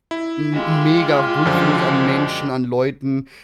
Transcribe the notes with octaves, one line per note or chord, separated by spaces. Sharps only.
E4
G#3 F4 G4
F#2 D3 F3